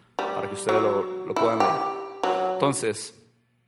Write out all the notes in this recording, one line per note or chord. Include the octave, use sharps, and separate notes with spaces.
G3
F#3
E4
G4
F#3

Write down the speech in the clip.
para que ustedes lo, puedan leer. Entonces,